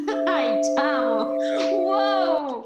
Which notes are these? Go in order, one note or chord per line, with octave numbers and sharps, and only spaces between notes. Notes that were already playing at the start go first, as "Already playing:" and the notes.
Already playing: D4
C5 E5
D4
C5 E5
D4
C5 E5
D4
C5 E5
D4
C5 E5
D4
C5 E5
D4
C5 E5
D4
C5 E5